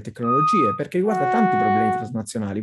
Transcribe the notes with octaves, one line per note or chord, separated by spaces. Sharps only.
D#6
F#4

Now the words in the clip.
tecnologie, perché riguarda tanti problemi transnazionali.